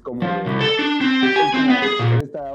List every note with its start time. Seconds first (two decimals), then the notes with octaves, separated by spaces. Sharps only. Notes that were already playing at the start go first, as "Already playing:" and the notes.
0.22 F3
0.46 C2
0.61 A4
0.79 D4
1.01 C4
1.23 G4
1.36 G#5
1.54 C4
1.70 B3
1.82 G#4
1.99 A#2